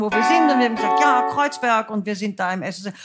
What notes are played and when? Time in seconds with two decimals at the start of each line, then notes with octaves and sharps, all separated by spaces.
0.12 B3 D4 F#4
0.76 C#4 F#4 A4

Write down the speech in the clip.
wo wir sind und wir haben gesagt, ja, Kreuzberg und wir sind da im SSC.